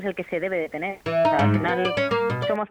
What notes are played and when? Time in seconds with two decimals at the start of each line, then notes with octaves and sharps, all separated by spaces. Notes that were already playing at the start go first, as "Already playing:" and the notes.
1.06 E3
1.25 D#4
1.39 G#2
1.54 D#2
1.68 B3
1.85 D5
1.97 C#4
2.11 A#3
2.30 B2
2.42 D5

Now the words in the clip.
es el que se debe de tener. O sea, al final somos